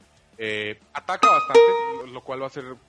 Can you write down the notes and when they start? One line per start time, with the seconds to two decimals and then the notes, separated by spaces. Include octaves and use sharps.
1.23 D#6
1.54 A#4